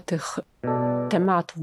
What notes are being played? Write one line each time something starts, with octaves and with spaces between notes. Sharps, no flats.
E2 B2 G3 A4 D5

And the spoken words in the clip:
tych tematów